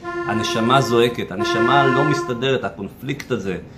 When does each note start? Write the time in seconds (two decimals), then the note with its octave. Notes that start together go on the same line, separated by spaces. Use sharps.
0.03 F4
1.39 F4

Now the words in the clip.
הנשמה זועקת, הנשמה לא מסתדרת, הקונפליקט הזה